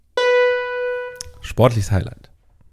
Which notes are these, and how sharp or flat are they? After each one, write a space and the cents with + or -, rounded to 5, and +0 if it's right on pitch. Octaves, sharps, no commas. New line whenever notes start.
B4 +0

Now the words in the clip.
Sportliches Highlight.